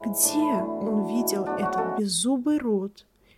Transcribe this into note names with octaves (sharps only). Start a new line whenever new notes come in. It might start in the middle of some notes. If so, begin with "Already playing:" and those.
Already playing: G#2 C#3 G#3 E4
A2 E3 A3 D4
E4
B2 A3 E4
B2 A3
B2 G#3
G#2 F#3 A3 D4
F#4
C#3 G#3 A4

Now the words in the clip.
Где он видел этот беззубый рот,